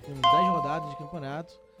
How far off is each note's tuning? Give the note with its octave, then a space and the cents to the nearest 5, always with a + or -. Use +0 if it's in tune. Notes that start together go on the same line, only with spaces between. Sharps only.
F5 -5 C6 +0